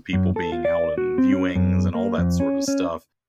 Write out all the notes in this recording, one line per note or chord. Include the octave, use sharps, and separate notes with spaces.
F#2
A4
F4
D5
F#4
C4
C#4
F#2
A#3
F2
C#4
C#4